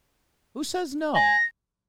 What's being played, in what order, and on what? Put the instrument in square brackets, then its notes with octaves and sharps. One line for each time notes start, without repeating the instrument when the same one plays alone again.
[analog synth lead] G#5 [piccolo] A#6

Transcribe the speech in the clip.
who says no?